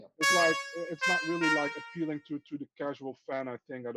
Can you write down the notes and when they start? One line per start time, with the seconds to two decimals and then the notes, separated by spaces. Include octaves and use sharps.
0.22 C#5
1.02 C5
1.42 A#4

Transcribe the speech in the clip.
it's like it's not really like appealing to to the casual fan, I think, at